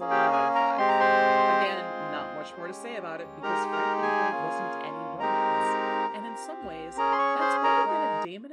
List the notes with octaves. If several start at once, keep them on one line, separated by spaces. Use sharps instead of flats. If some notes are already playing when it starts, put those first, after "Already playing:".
Already playing: A#3 C#4 G#4
G4 G5
G#4 G#5
A#4 A#5
G#3 C4 G4 C6
A#5
C5 C6
G#3 C4 F4 G#4
G#3 C#4 G4
G#3 D#4 G4 A#4 A#5
A#4 A#5
G#4 G#5
A#3 C#4 F4
G#3 C4 D#4 G4 A#4 A#5
C4 G4
C#4 G#4 A#4 A#5
C6
C#5 C#6
C5 C6
A#4 A#5
G#3 D#4 G#4